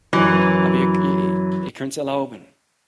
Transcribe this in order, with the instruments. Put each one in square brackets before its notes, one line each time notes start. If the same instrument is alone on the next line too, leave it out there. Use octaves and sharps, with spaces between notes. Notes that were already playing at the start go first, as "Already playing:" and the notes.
[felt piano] F#2 F#3 [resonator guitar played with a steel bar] E3